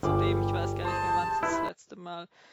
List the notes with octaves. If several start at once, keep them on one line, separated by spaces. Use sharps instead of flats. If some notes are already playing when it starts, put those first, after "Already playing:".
G1 G3 G#4 D6
C5 D#5 A5
E4 B4